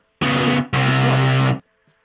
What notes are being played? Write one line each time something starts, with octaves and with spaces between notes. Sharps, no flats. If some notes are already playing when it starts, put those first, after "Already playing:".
C#3 B3
C2 C3